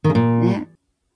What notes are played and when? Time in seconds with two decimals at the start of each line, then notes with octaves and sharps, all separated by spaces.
0.04 D#3
0.10 C#3
0.15 A#2